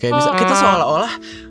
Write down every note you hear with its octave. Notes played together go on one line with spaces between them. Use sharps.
D4
F#3
G3